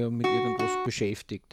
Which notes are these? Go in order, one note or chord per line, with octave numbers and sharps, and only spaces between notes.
F#4
F#4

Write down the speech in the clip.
ja mit irgendwas beschäftigt.